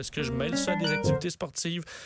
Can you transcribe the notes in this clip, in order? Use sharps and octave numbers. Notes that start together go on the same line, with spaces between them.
D2 A#3
G3 C#4
G3 D4
A#4 F#6 D7
G#1 F2 D3 C5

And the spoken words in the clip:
Est-ce que je mêle ça à des activités sportives?